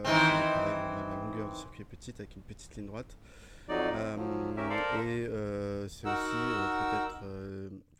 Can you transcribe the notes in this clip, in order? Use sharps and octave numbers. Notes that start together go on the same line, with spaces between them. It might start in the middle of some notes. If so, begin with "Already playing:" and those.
D#3 E3 C4
F2 F#3 D#4 D5
C4
F3 F#3
C#4 G4 A#4 E5
A4 A#4 C5 D5 F5
D#4 F#4 A#4 F#5 E6